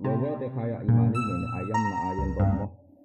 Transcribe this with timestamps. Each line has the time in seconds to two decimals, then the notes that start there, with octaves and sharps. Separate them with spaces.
0.04 C3
0.88 A#2
1.15 E6
1.74 A#5
2.19 C#2
2.40 G2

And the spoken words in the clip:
Wawa tehaya imani ngene ayam na ayen tomoh